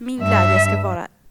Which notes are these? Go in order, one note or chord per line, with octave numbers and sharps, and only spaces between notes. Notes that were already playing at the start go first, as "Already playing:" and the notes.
G2 E5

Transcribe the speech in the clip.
min glädje ska vara